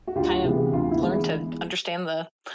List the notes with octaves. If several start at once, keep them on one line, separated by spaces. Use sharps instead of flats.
F#4
D2 F4 G4
C3 E3 G#3 B3
D2 F4
E4
E3 G#3 B3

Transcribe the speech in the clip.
kind of learned to understand the